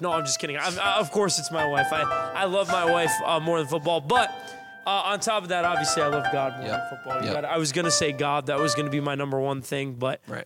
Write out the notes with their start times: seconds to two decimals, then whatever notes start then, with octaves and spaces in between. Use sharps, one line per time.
0.11 E5 E6
0.85 F5 F6
1.58 A5 A6
1.77 G5 G6
1.95 E6
2.04 D6
2.11 E5 E6
2.69 F5 F6
2.87 G5 G6
3.05 A5 A6
4.15 G5 G6
5.63 F5 F6
5.75 G5 G6
5.87 E5 E6
6.00 D5 D6
6.12 F5 F6
6.24 G5 G6
6.73 F5 F6
7.10 E5 E6
7.83 D5 D6
8.57 D5 D6